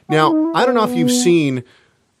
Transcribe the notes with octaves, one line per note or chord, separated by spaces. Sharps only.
F#4
E4
D#4
E4
B3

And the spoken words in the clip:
Now, I don't know if you've seen